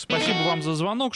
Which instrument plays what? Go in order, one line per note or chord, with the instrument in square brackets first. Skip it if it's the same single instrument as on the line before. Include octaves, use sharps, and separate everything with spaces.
[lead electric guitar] B3
A4
D#4
F3
F#4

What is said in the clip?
Спасибо вам за звонок.